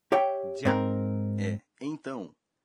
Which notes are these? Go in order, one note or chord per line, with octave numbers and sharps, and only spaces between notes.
G4 C#5 E5 G5
G#2 C4 A#4